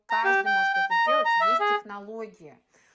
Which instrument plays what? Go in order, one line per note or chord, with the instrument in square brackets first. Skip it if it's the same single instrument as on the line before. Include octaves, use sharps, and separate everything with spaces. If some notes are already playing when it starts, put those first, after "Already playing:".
[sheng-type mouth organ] A#5
G4
G5
G5
A#5
D#5
A#5
E5
G#4